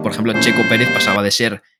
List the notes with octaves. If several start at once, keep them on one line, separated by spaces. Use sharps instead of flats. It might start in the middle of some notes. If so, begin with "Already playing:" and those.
Already playing: D#3 G3 A#3 D4
A#2 F3 A3 C#4 E4 C5
B2 G3 A#3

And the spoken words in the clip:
por ejemplo, Checo Pérez pasaba de ser